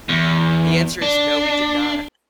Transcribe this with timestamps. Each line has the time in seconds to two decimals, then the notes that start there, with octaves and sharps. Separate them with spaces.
0.09 E2
1.02 D4